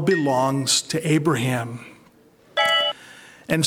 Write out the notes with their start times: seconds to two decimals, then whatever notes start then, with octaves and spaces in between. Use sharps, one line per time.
0.11 A#6
2.57 D5 E5 G#5 C#7 F#7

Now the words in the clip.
belongs to Abraham. And